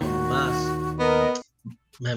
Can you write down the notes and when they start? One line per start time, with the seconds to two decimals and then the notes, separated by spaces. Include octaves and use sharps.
0.01 D#2 A#2 D#3 F#4
0.99 B3 A#4 D#5